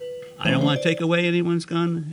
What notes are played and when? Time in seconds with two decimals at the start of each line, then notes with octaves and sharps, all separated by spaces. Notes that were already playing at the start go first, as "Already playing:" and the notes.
Already playing: B4
0.45 E3 A3 C#4 C5
0.61 C5
0.76 D5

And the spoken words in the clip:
I don't want to take away anyone's gun.